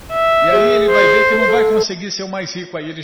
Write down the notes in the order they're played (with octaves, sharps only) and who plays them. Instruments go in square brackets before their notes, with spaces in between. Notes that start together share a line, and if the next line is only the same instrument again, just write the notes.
[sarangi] E5
[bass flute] G#4
[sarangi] C5
[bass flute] A4
B4
A4